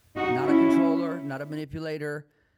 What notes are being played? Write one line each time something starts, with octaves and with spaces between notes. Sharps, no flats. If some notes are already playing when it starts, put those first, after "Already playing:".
D#4 F#4
C#4 E4